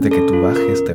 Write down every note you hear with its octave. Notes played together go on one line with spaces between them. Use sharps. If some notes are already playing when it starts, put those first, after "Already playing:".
Already playing: C#4
A4
F4
A#4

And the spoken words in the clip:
de que tú bajes te